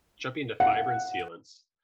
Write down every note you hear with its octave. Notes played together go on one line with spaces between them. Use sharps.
F#5